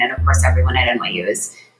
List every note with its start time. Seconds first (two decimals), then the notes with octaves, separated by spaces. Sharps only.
0.18 E2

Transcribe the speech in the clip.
And of course, everyone at NYU is,